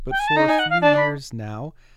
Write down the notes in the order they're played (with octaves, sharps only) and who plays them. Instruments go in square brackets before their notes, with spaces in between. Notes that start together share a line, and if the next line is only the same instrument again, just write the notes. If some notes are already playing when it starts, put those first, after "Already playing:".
[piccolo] G5
G#5
A5
[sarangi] D#4 [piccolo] A#5
[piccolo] G#5
F#5
F5
[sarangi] D4 [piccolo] A5
[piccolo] B5